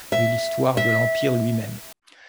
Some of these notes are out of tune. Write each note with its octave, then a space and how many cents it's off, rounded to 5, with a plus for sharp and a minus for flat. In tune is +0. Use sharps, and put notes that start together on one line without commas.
E5 +10
E5 -15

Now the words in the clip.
de l'histoire de l'Empire lui-même.